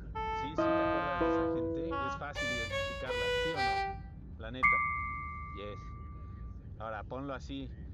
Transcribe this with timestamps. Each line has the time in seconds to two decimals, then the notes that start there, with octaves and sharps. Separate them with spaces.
0.16 A4
0.58 F3 E4 D#5
1.21 E4 B4
1.91 C#4
2.36 D5
2.72 C#5
3.07 B4
3.56 G4
4.63 D6 C7 C#7